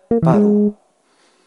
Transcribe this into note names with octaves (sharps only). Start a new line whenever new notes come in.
A#3
E3
G#3